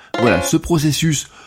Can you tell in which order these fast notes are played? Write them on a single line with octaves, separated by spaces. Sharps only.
F4 C5 D4 C#4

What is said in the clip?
Voilà, ce processus